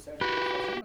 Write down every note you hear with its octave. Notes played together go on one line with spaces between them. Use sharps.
F#4 G4 B4